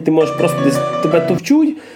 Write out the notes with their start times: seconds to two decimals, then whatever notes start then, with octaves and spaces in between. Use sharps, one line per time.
0.21 C#3 E3 B3 F#4 B4 D5
0.39 D5
0.58 C#5
0.75 D5
0.93 C#3 F#3 B3 E4 D5
1.11 E5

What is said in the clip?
ти можеш просто десь тебе товчуть,